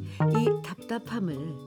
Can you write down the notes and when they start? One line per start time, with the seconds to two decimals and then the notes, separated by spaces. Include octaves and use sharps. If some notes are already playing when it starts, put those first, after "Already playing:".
Already playing: G2
0.20 D#3 A#4
0.35 A4
0.47 G#4